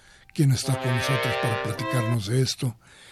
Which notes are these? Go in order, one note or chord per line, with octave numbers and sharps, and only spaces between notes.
C3
A#4 D5
E4 C5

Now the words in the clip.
quién está con nosotros para platicarnos de esto.